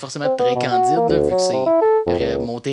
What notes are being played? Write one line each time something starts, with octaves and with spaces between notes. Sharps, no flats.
C4
B3
B2
F#4
A#3
D2
F#3
C3
E4
A4
F2
C#2